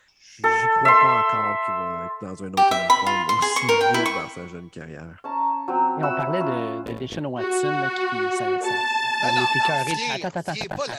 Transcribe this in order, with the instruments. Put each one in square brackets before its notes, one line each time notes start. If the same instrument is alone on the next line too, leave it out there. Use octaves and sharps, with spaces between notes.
[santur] A4
E5 C6
[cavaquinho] G4
E5
B5
F4
C6
G#4
C#6
A#4
G5
E4
C#6
[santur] C#4 A5 A#5
F#3 C4
F#4 E5 B5 E6
C#4 F4
[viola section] F#4
A5